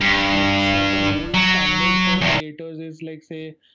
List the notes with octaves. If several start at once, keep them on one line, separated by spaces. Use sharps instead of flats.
G2
F#3
E2 C3